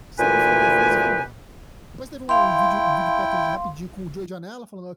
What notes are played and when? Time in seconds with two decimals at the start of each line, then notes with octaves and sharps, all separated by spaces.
0.18 D2 A#2 E3 G4 B4 G#5
2.29 E4 F5 G5 C6